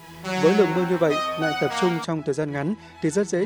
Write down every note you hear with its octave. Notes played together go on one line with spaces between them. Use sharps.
F#3
C4
D#5
F#5
A#3